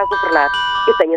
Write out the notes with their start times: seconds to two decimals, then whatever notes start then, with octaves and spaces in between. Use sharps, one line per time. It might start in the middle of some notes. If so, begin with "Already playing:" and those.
Already playing: B5
0.11 D6 G6 G7
0.32 G6
0.54 B5 F#6 F#7
0.75 D6